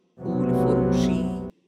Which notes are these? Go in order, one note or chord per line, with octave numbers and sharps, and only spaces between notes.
F1 B1 C3 F#3 B3